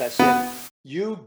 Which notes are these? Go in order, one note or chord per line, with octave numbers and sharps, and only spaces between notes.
B3